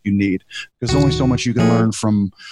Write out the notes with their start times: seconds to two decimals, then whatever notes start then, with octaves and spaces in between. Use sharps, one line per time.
0.89 D1 D#3 F#4
1.59 A2 F3 G#4